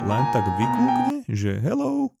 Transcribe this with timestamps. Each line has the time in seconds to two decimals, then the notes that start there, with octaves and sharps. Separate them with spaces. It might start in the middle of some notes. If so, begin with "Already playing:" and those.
Already playing: A#2 G5
0.11 A#5
0.18 G#5
0.62 B2 A#5
0.75 G#5
0.88 G5